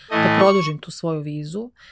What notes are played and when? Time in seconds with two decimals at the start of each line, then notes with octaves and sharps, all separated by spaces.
0.10 A2 E3 A3 D#5
0.39 C#6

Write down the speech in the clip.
da produžim tu svoju vizu,